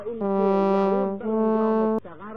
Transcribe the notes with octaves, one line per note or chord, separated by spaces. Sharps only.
G3
A3